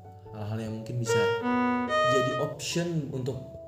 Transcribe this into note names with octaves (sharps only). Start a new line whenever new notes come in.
A#4
B3
D#5